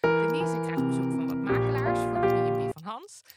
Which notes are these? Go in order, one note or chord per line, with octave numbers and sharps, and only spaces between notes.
E3 A#4
E3
C3
C3
A#1 G4
A#2 F4
F4
A#1 G4